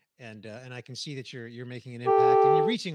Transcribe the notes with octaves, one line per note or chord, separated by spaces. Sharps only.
G4 A4